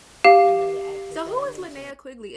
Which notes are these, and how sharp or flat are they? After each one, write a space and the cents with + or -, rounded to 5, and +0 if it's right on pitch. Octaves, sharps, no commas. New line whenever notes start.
G4 +0 F5 +0